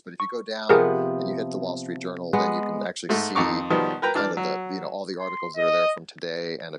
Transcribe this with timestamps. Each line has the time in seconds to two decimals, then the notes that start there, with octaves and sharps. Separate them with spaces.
0.20 C#6
0.69 C3 F3 B3 G#4 A#4
2.33 G#3 B3
3.09 G#2 A3
3.35 F2 D#3 A#5 C#6 D6
3.70 B2 D#3 F3 G3 B3
4.02 A#4 B4 G5 A#5
4.15 E3 D4 D5 F6
4.37 F#3
5.20 C6
5.57 D#5